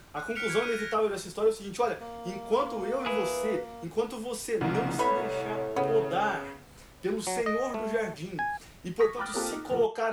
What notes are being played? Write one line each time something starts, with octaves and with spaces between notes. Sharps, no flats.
F#6
F6 B6 C#7 D7 F7
G#6
D#7
A#6
A#3
E4 G#4 B4
C2 C#3 F3 A#3
A2 B4 C#5 B5
C#3 B3
F#3
D#5
A3
G#5
C#6 D#6 A#6 B6
G5 B5 D6 F6 F#6 A6
A#3 C4 F4 G4 A4
D#4
F#1 F3 A#4